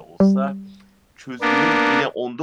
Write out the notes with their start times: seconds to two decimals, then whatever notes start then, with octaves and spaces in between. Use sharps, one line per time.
0.20 G3
1.41 A#3 B3 D4